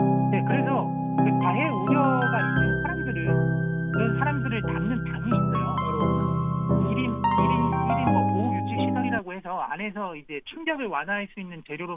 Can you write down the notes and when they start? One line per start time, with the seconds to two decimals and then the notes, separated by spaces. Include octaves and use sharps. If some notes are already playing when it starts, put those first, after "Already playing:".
Already playing: C3 E3 G3 C4 G#5
0.49 C3 E3 G3 C4
1.18 C3 E3 G3 C4 G#5
1.41 C6
1.64 C6
1.87 C3 E3 G3 C4 E6
2.04 F6
2.22 G6
2.39 G#6
2.56 C2 C3 E3 G6
3.25 C2 C3 E3
3.94 C2 C3 E3 F6
4.63 C2 C3 E3
5.31 E2 C3 E3 G3 E6
5.55 C#6
5.78 C6
6.00 E2 C3 E3 G3 C6
6.69 E2 C3 E3 G3
7.24 A#5
7.31 C6
7.38 E2 C3 E3 G3 C#6
7.56 A#5
7.72 G5
7.90 F5
8.07 G#2 G3 C4 G#5
8.76 G#2 G3 C4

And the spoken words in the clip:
예 그래서 그 자해 우려가 있는 사람들은 이런 사람들을 담는 방이 있어요. 따로. 네. 1인 1인 1인 뭐 보호 유치 시설이라고 해서 안에서 이제 충격을 완화할 수 있는 재료로